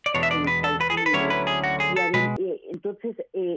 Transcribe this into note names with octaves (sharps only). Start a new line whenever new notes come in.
D5
E2 B2 G#3 D4 C#5
E5
D5
B4
A4
B4
G#4
A4
B4
D2 D3 F#3 C#4 E4 C#5
B4
G#4
F#4
G#4
A4
B2 G#3 B4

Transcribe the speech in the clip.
en Estados Unidos y entonces